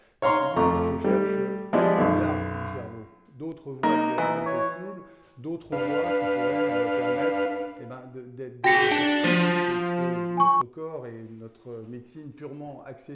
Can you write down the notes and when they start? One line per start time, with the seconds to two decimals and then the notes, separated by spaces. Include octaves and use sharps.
0.22 C#5 F5 A#5 C6 C#6
0.56 F2 A3 F4 A#5 C#6 D6
1.04 G3 A3 G4
1.73 F3 G#3 B3 E4 G4 D5
1.98 B1 F#2
3.83 A#3 D#4
4.18 E3
4.46 C#5
5.72 D4 B4 F5
8.64 F#4 G#4 G5 A#6 C#7
8.91 D4
9.24 F3
10.37 G#5 C#6